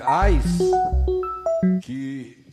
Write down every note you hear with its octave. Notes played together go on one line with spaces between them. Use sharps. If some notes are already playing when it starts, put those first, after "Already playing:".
A#5
G#1
F3
F#4
F#5
C2
F#4
E6
E5
F#3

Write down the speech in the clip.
ais que